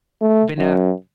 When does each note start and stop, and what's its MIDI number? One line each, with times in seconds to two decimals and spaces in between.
0.21 0.44 57
0.58 0.93 42